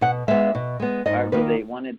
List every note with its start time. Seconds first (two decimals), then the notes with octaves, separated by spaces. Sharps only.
0.01 B2 F#5
0.28 G#3 B3 E5
0.55 B2
0.80 G#3 B3
1.06 G#2 D#5
1.32 D#3 A#3 B4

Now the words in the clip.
Uh, however, they wanted